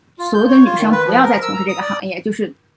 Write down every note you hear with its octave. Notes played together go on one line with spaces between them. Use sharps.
F4
G6
C#5
F4
D#3
B4
F3
A#4
E6
A#5
D#6
D5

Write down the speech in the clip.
所有的女生不要再从事这个行业，就是